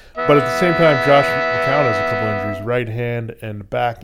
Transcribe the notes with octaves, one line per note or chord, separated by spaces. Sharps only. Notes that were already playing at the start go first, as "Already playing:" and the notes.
B3 E5